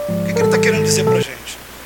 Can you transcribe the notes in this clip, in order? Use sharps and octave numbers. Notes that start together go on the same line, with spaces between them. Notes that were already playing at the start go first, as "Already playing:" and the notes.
Already playing: D5
G#2 F3 G#3
A#4
A2 E3 G3 A4
G#2 D#3 G#3
B2 F#3 A4